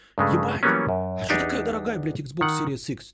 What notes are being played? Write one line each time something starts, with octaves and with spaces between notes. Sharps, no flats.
G2 C#3 G#3 A3
E3 F#3 G3 A#3 B3 C#4
F#2
E2 D4 D#4 G4 A#5
D#3 F#5